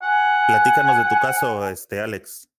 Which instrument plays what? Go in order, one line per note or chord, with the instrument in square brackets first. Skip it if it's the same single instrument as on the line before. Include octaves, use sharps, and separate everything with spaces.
[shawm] F#5 [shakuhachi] G#5